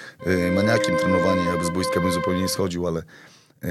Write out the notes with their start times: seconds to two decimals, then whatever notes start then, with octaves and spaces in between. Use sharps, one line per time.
0.24 D#4 C5
1.77 C5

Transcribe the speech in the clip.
y, maniakiem trenowania, ja bez boiska bym zupełnie nie schodził, ale